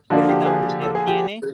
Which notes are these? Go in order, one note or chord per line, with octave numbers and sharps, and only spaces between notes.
D3 F3 A#3 D4 F#4
G4
G#4
A4
G#4
G4